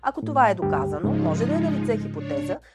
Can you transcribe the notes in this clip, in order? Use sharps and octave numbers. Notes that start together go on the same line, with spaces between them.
A2
D2 G2 G4
G#2 C#3 F3 G#3 D#4
D4 C#5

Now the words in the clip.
Ако това е доказано, може да е на лице хипотеза,